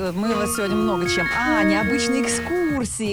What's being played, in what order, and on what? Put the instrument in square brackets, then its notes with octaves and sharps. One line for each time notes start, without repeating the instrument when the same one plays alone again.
[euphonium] A#3 [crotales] D#6
[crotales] C#6
D#6
F6
[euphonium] F4
[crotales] G#6 C#7
G#6 C#7
A#6
G#6
[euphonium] D#4 [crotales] A#6
[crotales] G#6 C#7
G#6 C#7
C#7
[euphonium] A#3 [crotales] A#6
[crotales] A#6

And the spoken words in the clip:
Мы вас сегодня много чем. А, необычные экскурсии.